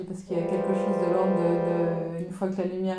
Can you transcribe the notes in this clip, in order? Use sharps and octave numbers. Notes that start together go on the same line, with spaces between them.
G3 G#3 F4 B4 C5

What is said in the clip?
parce qu'il y a quelque chose de l'ordre de, de- Une fois que la lumière